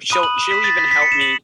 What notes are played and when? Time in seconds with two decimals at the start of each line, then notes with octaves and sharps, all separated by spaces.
0.10 B5 D#6 F#6 D#7
0.23 F#7
0.38 E7
0.51 B6
0.64 A6
0.77 B6
0.91 B6
1.02 C#7
1.12 E7
1.21 F#7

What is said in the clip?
She'll she'll even help me.